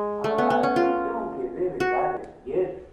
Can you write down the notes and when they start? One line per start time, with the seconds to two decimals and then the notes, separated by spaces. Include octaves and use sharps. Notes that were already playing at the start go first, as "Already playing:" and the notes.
Already playing: G#3
0.24 A3
0.38 B3
0.50 B3
0.63 C#4
0.76 F4
1.80 F#4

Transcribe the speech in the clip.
a la atención que debe dar el IES